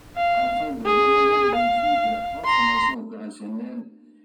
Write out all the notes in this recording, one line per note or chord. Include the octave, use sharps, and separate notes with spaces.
F5
G#4
F5
A#5 C6